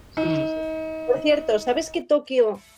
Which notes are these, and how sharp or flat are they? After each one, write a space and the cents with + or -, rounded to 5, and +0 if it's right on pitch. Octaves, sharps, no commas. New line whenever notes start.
D#4 +30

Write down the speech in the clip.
Sí, Mm. sí, sí. Por cierto, ¿sabes que Tokio